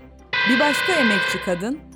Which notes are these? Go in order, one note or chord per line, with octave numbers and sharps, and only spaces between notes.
B4 C5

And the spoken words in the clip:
Bir başka emekçi kadın,